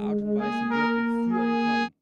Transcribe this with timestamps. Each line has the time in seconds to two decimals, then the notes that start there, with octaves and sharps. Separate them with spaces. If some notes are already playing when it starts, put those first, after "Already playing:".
Already playing: G#3
0.39 A#3 G#4
0.71 A#4
1.32 G#4